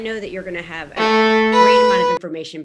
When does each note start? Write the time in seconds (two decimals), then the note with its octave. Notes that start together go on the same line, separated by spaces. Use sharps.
0.97 A3
1.52 B4